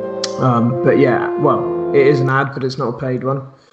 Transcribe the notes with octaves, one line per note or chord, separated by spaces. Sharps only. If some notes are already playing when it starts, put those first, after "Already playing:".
Already playing: A2 G3 C5
F4
F2 E3 A3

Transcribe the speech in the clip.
Um, but yeah, well, it is an ad, but it's not a paid one.